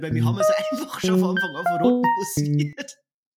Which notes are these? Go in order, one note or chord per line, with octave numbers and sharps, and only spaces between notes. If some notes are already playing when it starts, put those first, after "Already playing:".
A#2
D#5
F#3
G6
F5
B3
A#5
D3